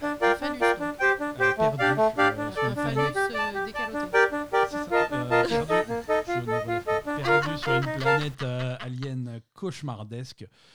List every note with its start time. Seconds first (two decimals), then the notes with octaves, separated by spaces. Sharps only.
0.03 D4
0.21 F4 A#4 D5 G5
0.42 D4
0.61 F4 A#4 D5 G5
0.80 D4
0.99 G4 C5 G5
1.20 D4
1.40 G4 C5 G5
1.58 A3
1.79 D4 G4 D5 F5
1.97 A3
2.17 D4 G4 D5 F5
2.37 D4
2.56 A4 D5
2.76 D4
2.96 A4 D5
3.16 G4
3.34 D5 A5
3.54 G4
3.75 D5 A5
3.94 D4
4.14 G4 A#4 D5 G5
4.32 D4
4.53 G4 A#4 D5 G5
4.72 D4
4.91 F4 A#4 D#5 A5
5.11 D4
5.31 F4 A#4 D#5 A5
5.50 A#3
5.69 D#4 A4 D#5
5.89 A#3
6.09 D#4 A4 D#5
6.28 F4
6.48 A4 D#5
6.67 F4
6.87 A4 D#5
7.07 D4
7.26 F4 A#4 F5
7.45 D4
7.66 F4 A#4 F5
7.86 D#4
8.05 A#4 F5 A5